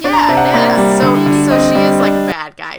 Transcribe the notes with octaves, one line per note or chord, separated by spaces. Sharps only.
D4 D5
A#5
A5
C3
F#5
A#3 D5
G3
D3
D3
C4 D#5
G3
D4